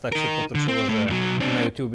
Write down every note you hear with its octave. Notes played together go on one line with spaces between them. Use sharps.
D#4 A#4
D3
C4
A2 A3
B1 F#3
C4 D4